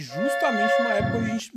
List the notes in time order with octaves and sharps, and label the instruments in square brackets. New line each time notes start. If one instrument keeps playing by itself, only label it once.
[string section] C#5 F5 A6
[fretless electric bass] F#2 A2 C3